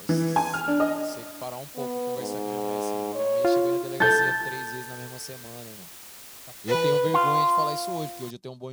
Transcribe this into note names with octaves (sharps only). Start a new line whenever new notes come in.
E3
G#5
F6
D4
D#5
B3
G#2
C#5
F4
A4 G6 A6
B4
F4